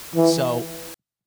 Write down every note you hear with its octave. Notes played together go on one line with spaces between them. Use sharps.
E3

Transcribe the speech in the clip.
So